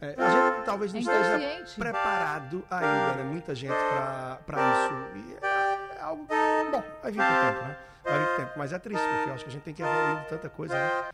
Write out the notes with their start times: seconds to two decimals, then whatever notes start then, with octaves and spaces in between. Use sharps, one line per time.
0.18 C4 F4 A4
1.05 F4 A4 C5
1.93 G4 D5 F5 A5
2.80 D4 G4 A#4 F5
3.68 D4 A4 C5 D#5
4.55 C4 G4 A#4 D5 A5
5.42 G4 D5 G5
6.30 D#4 A4 D#5
7.18 C4 G4 C5 F5 A5
8.05 F4 C5 D#5
8.93 D#4 A#4 D#5 A5
9.81 F4 A#4 D#5 A5
10.69 F4 C5 D#5 G5